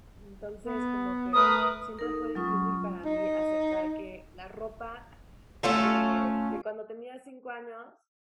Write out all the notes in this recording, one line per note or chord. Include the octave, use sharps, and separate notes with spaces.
B3
A3 A#4 B4 D#6
D#4 A4 A#4 D#6
F#3 G#3 C#4 F4 C#6 D#6
D#4
A3 C#4 F4 A4